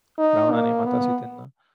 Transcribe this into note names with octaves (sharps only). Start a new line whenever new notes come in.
D#4
A#3
B3